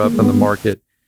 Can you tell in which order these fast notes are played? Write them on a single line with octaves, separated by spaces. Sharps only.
A#3 D#3 G#3 G3 B3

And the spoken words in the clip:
up in the market.